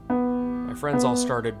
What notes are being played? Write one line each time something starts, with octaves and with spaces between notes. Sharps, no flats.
B3
B3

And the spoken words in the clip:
My friends all started